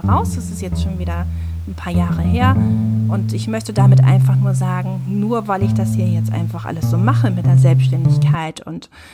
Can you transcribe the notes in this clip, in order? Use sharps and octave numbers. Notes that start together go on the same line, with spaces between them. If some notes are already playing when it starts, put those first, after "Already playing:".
G2
F2
E2
F2
E2
F2
G2
A2
C3
A2
A#2
C3
D3